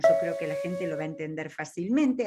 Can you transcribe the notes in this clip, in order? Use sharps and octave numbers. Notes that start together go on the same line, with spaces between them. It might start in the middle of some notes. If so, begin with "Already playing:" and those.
C#5 E5